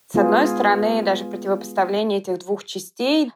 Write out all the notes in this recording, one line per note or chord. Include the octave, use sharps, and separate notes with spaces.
G#3 B3 F4 G#4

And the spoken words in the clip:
С одной стороны, даже противопоставление этих двух частей.